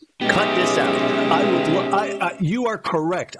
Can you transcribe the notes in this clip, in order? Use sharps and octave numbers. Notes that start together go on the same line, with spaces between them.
B2 G#3 B3 C#4 D#4 G4 E5